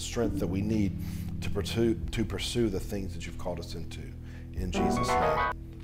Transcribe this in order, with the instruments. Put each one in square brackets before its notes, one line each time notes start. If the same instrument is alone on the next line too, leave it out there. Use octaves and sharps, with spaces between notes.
[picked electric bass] E2 G2 D4
[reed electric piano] G3 A#3 E4 F#4
B2 C#6
B4 E5 F#5 A5 C6 C#6
A4 A#4 C#5 D#5 F5 G#5
B5 C#6 D#6 F#6 G6